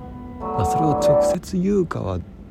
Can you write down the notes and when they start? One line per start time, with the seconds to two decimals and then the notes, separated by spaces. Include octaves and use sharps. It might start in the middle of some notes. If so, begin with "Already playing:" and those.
Already playing: B3
0.40 F#3 A3
0.54 F#3
0.64 E3
0.76 E3
0.87 D3 F#3
0.98 E3 G3
1.10 E3 G3